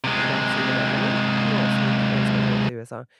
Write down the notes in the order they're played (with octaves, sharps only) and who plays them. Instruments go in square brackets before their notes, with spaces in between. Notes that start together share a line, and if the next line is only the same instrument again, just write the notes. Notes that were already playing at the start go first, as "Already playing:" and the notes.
[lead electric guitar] C3 G#3